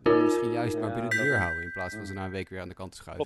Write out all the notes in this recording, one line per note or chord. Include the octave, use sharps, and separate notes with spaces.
D#4 F4 A#4
G6 B6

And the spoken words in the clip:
dan misschien juist maar binnen de deur houden in plaats van ze na een week weer aan de kant te schuiven.